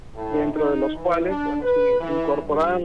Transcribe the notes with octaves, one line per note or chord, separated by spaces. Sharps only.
A2
D#4
E3
D4
B4
E3
G2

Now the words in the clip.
dentro de los cuales, bueno, se, se incorporaran